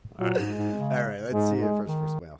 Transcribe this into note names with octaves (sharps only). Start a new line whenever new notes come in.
A#2 F#3
G#2
G#3
G#2
C#3
G#2 G#3
G#3
D#3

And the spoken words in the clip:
All right. All right, let's see your first voicemail.